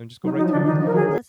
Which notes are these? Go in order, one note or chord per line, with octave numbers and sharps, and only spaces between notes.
F#3 D#4
F#3
D#4
F3
D4
D3
D#3 D#4
F3
A#4
F#3 G#4